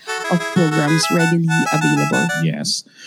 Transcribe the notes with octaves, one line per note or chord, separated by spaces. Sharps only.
F#4 A4
A4
E4 G#4
E4 G#4
G#4
F#4 A4
F#4 A4
G#4 B4
E5 G#5
F#5 A5
F#5 A5
E5 G#5
F#5 A5
E5 G#5
F#5 A5
D5 F#5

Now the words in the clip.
of programs readily available. yes.